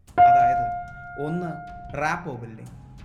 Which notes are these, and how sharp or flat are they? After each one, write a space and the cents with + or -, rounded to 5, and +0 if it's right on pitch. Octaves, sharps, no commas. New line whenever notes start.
F5 +15